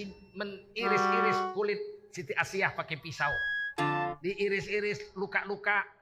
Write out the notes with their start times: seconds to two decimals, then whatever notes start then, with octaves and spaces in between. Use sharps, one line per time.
0.82 G3 F#4
3.20 G#6
3.78 F2 D3 F4 A5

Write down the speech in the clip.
meniris-iris kulit Siti Asiyah pakai pisau. Diiris-iris luka-luka,